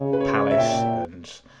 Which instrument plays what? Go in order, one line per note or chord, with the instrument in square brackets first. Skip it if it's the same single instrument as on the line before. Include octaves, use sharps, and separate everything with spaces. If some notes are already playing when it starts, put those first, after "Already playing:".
Already playing: [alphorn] C#3 [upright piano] C#5 D#5
[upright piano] B4
C#5
E5
[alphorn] A#2 [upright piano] G5